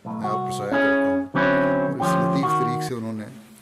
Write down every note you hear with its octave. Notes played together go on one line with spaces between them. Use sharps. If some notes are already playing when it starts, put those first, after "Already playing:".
B1 A2
C2 F#4
C#4 E4 G#4
D3 F#3 C4 C#4 E4
D2 F3 C#4 G4
D#3 F#4